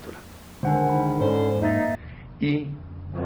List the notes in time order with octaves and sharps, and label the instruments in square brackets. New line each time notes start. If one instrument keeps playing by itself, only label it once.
[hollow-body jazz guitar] C#2 D3 [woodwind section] G#2 D#3 [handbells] C5 F#5 G#5
[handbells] D#4 B5
[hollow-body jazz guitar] G#2 [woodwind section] D3 C#4 C5
[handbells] A#3 E5 A6 [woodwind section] D#4